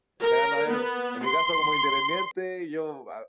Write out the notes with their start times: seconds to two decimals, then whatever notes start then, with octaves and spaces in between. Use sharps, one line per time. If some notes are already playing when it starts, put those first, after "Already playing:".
0.22 A#4
0.69 B3
1.24 C6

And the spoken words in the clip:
Esperando a ver, en mi caso como independiente, yo